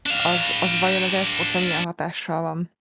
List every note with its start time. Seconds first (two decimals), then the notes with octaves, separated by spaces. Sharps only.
0.06 D4 F5